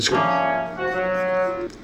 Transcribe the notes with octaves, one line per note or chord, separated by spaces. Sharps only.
A#2 F3 A#3 C#4 E5
F#4 C5
F#3 C#5
F4